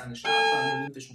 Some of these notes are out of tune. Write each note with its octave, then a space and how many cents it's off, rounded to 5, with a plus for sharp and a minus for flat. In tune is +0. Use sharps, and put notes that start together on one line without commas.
A4 +20 G#5 -30